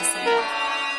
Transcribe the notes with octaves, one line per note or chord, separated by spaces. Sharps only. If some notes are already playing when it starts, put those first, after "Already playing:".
Already playing: E4
A#4